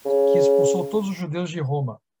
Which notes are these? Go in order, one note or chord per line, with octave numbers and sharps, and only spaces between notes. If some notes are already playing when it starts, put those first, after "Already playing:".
C#3